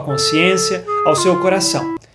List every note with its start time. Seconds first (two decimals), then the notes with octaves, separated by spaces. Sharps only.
0.09 A4
0.87 G#4
1.17 F4
1.32 F4
1.48 E4
1.79 E4